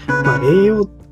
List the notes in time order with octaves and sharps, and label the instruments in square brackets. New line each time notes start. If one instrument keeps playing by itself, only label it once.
[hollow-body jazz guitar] C#3 [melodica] B4
[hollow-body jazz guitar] C#4 [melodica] B4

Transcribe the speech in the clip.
まあ、栄養